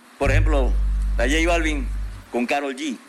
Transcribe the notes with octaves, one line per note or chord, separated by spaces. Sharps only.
G1 G2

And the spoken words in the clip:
por ejemplo, la J Balvin con Carol G.